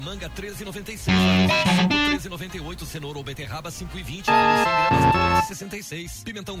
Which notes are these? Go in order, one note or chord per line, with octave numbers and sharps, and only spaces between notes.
F#2
D#5 B5
F3 F#3
D4
A#3 G#4 D#5 A5
C5 E5
F2 A#2 C#3
F2 C#5 E6